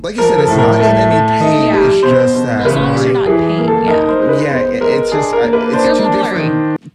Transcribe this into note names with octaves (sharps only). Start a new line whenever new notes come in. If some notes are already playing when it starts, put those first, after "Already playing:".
F3 A#4
A4
A2
A#4
A3
A3
D#4
G3
B2 C5
B2
C#3 B4
G3
E3 G#4
G#4
A#3
A4
D#4 A#4
C5
G#3
B4
B3 C5
G#3 A#4
D4 G#4
A#4
A#3
B4
D4 C5
D4
D#3